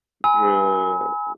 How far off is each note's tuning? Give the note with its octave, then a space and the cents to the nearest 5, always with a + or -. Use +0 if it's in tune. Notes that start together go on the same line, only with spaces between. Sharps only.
G#5 +0 B5 +0 E6 -40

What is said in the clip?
э,